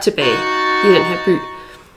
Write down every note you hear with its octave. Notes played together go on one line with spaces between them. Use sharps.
D#4 F#4 A6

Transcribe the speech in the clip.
tilbage i den her by.